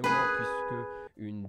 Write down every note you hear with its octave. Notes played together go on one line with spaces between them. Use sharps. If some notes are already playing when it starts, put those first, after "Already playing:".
G#4 B4